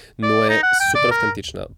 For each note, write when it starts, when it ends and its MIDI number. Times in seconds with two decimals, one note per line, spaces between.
0.23 0.46 74
0.49 0.60 63
0.63 0.80 78
0.80 0.94 79
0.95 1.08 74
1.11 1.30 70